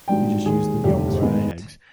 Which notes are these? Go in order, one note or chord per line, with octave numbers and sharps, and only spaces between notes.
G#1 G#2 D#3 G3 D4 G5
D#2 D#3 G#3 G#4
F1 D#2 D3 G3 D4 G4
G#2 D#3 G#3 B3 D#4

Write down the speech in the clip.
You just use the yolks from the eggs.